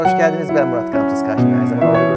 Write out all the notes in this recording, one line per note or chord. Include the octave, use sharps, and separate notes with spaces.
F#3 F#5
E4
C#4
B2
E3 E5
C#5